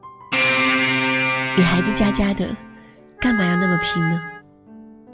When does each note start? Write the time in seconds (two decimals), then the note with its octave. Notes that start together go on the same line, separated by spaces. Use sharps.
0.33 C3 C4
3.20 G#4